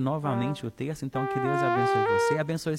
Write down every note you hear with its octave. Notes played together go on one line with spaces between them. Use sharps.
G3
G4
F4
G4
A#4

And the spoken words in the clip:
novamente o terço. Então que Deus abençoe você, abençoe